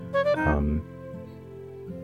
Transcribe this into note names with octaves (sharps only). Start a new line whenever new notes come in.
C#5
D5
D#4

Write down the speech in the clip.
Um,